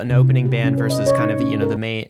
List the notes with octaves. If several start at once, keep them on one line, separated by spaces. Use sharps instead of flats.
C3
E4
G4
C#4
B4
D#5
C#5
D#4
C#4
A#4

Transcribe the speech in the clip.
an opening band versus kind of you know the main